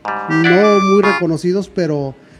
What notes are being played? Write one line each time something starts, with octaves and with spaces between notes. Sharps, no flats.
G#2 G3
G4
D4 E4 D5 F#5
D6
C#3 F4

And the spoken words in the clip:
no muy reconocidos, pero